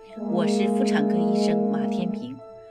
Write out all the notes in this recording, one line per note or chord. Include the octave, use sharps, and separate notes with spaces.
G#3 A#3